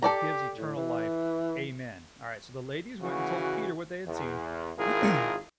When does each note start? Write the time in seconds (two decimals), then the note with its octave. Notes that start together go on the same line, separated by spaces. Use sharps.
0.02 G4 A4 D5 A#5
0.58 A2
0.76 E3
3.02 C#3 E3 F#4
4.06 E2
4.77 G#1 E4 F4 G#4 A#4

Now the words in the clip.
that gives eternal life. Amen. All right, so the ladies went and told Peter what they had seen. and